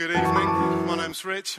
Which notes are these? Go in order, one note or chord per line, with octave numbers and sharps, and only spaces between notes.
F#2 E3 F#5 A5
A5 C#6
B5 D6
A5 C#6
F#2 E3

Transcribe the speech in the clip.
Good evening. My name's Rich.